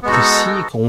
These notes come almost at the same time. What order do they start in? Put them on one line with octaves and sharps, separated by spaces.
B3 G#3 F#4 D#4 A4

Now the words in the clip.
précis qu'on